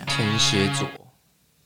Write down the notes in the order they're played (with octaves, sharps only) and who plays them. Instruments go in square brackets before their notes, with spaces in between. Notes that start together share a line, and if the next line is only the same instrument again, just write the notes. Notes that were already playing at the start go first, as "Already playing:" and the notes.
[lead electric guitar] C#3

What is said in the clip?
天蝎座，